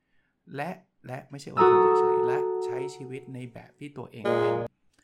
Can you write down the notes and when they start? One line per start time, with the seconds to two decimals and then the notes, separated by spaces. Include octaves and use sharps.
1.57 F#4 A4 A#5 D#6 E6
4.25 A#2 G#3